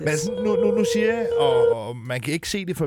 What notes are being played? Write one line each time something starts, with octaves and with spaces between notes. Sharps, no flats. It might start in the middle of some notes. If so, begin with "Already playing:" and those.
Already playing: A#4
B4
B4
A#4
A#4
A#4
B4
A#4